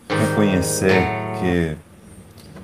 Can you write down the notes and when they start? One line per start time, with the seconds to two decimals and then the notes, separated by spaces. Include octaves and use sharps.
0.10 G#2 D#3 G3
0.89 A2 F#3 A3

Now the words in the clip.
reconhecer que